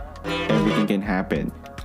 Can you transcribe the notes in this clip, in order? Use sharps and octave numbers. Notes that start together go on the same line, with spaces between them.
G2 E3 G3
D#3 G3
G#2 D#3 C#5